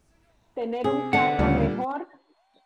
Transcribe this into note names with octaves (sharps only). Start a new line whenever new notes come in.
C3 G#4
D3 B3 F#5
D2 A#2 C#3 G3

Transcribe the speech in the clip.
tener un carro mejor